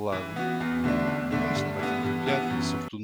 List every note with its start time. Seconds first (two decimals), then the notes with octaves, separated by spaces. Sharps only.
0.12 E3
0.36 B3 F#4
0.60 E2
0.84 D3 A3 D4
1.07 E2
1.31 D3 A3 D4
1.55 G2
1.79 E3 B3
2.03 G2
2.26 E3 B3
2.50 F#2